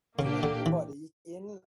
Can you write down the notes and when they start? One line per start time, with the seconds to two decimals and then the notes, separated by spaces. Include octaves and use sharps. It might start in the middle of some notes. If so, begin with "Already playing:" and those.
0.19 A#2 C#3 A#3 D4 G4
0.43 D3
0.66 E3